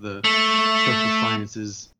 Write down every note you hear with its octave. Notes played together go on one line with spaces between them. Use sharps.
A3